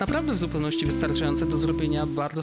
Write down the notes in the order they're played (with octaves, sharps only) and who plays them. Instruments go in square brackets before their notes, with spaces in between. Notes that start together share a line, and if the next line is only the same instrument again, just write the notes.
[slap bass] B1 D4
[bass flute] E4
[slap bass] C#2 C4